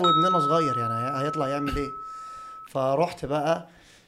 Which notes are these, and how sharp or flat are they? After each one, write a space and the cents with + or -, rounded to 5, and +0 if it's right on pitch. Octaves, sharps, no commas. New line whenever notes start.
E6 -25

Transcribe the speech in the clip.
وابننا صغير يعني هيطلع يعمل إيه. فرحت بقى.